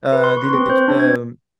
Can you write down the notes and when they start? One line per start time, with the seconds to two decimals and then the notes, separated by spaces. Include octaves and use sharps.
0.12 B4
0.24 C6
0.37 C#6
0.54 C4
0.70 C5
0.88 D4
1.00 G#6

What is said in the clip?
deylik